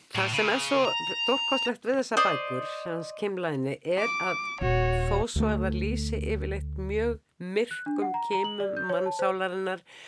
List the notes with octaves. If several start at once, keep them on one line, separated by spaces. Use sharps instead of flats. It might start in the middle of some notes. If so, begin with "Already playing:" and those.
A2
C#3
A#5
C5 D5 D#5
D6
D#1 F#4 C#5
D2 A3
F#6
D4
F#5
A#5
A#5
F#7
D5
G6
C#5
A5
C5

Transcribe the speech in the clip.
Það sem er svo dórkostlegt við þessa bækur hans kemlaðinni er að þó svo að það lýsi yfirleitt mjög myrkum kemum mannsálarinnar